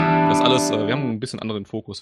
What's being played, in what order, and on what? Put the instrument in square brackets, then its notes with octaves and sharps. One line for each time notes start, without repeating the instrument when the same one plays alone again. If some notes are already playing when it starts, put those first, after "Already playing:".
Already playing: [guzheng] E3 G3 B3 D4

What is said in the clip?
Das alles, äh, wir haben ein bisschen anderen Fokus.